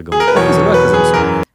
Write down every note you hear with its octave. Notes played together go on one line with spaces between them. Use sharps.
G#4
A#4
B4
E2 B2 F#3 C#5
B4
G#4
F#2 E3 A#4